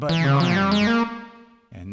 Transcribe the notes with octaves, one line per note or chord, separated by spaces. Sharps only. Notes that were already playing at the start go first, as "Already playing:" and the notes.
E3
C#3
F3
G3
G#3
A#3